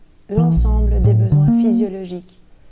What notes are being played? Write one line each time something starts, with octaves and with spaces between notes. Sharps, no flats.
E3
A#1
A2
D3
A#3